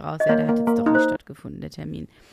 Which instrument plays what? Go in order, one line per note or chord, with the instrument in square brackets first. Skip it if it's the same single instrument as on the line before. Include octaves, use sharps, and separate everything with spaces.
[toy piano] D#5
[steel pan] A#3 [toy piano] C#5
[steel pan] A#3
A#3
D#4
[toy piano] C5